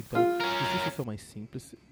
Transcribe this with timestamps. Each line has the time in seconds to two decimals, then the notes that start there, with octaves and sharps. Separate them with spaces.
0.15 F4
0.41 C#4 A#4